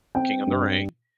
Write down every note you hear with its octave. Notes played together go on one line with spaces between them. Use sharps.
C4 G5
G2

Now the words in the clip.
King of the Ring,